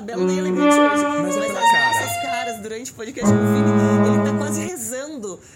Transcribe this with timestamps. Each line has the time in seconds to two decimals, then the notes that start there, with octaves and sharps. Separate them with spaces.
0.16 F#3
0.55 D4
1.28 C#5
1.60 A#5
2.03 F5
3.21 A2 G#3